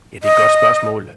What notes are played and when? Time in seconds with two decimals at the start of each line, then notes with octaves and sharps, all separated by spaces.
0.23 D#5